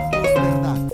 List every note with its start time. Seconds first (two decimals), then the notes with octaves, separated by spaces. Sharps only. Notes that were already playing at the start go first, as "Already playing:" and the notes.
Already playing: D#2 F5
0.13 D#5
0.24 C#5
0.36 C#3 C5